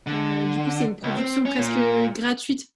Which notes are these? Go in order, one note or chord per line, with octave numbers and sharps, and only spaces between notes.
D3
C#2
C4
C#4
A#2